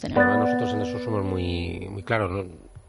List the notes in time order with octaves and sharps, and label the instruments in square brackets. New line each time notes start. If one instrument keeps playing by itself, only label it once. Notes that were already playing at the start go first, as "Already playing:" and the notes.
[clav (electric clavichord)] B3 [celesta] D5 A6